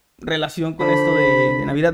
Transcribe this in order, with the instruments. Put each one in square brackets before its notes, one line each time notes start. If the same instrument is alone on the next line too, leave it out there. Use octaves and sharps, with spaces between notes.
[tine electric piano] D3 F3 D4 [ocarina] C5 [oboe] B5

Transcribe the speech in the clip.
relación con esto de, de Navidad.